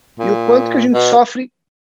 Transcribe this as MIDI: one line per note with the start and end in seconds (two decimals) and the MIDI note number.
0.19 0.84 46
0.94 1.13 47